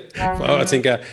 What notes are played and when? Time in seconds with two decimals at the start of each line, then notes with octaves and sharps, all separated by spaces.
0.19 F3 F#3
0.34 D#3
0.46 F3
0.64 F#3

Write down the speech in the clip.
og tænker,